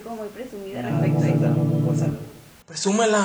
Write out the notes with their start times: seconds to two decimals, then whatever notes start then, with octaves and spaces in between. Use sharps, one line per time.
0.90 A#2 D3 E3